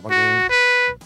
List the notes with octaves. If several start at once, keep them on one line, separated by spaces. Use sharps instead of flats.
F#4
B4